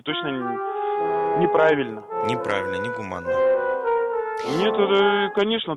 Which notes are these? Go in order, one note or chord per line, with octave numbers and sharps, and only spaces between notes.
F4
G4
G#4
C2 C3 E3 G3
C#2 C#3 F3 A4
B4
B2 G3 C4 C5
B4
A#4
A4
D2 D3 F3 A3 C4
G#4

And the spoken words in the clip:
точно неправильно. Неправильно, негуманно. Нет, это, конечно,